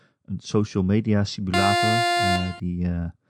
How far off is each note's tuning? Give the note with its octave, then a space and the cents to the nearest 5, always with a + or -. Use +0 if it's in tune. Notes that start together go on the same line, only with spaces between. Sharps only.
F4 +0 F5 +0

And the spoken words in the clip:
een social media simulator. die